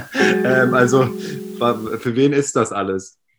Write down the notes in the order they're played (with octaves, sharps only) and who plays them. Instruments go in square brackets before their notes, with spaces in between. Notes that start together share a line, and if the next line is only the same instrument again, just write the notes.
[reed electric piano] F#3 G#3 F#4 G#4 G6 A6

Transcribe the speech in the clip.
ähm, also für wen ist das alles?